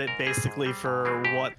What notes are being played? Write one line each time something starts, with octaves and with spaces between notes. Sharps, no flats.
G#2 A#4
G3 C4 G#4
G#2
G3 C4
G#2
E3 G#3 C4
G#2 G4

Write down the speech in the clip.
it basically for what